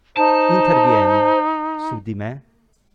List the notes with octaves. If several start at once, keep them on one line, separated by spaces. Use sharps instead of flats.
D#4 C5 A5